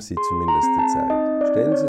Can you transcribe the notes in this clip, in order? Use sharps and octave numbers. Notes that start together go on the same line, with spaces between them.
G#4 C6
A#5
C4
A5
D#4 D#5
D5
C4
C#5